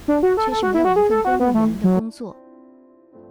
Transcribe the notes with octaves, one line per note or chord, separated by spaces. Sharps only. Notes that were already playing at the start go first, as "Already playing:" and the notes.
D4
F#4
A4
A4
F#4
E4
F#4
G#4
A4
F#4
B3
A3
F#3